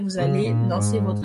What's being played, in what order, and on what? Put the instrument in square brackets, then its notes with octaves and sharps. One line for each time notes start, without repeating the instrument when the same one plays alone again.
[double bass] C#3
A#2
G#2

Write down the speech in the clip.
vous allez lancer votre